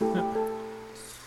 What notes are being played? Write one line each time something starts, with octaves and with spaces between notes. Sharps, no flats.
A3 E4 G4 A4
G4
A4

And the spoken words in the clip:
Ja.